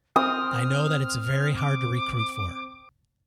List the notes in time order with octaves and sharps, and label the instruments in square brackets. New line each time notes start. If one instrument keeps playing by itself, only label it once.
[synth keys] C4 [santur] D#6 [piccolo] F6
[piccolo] D6